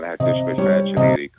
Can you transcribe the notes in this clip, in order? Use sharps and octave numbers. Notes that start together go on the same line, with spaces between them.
C3 D#5
G3 C#5
C3 D#5